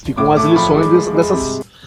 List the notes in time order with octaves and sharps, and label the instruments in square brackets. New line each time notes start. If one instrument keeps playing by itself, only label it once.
[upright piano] A2 D6
A3 D6
F3 B5
G#3
G#3
G#3
C3